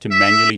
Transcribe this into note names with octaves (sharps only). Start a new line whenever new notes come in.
E5